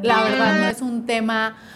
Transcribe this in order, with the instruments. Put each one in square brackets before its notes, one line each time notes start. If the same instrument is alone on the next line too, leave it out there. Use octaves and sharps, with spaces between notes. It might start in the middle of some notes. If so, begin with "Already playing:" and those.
Already playing: [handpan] G3
[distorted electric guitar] G4
C4
[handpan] G3 [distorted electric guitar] D#4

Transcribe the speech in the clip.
La verdad no es un tema